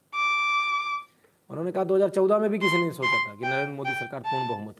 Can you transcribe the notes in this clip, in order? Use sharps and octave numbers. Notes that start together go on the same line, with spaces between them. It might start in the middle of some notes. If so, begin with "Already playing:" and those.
D6
C6
C6
G5
G5
A5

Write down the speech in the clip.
उन्होंने कहा 2014 में भी किसी ने सोचा था कि नरेंद्र मोदी सरकार पूर्ण बहुमत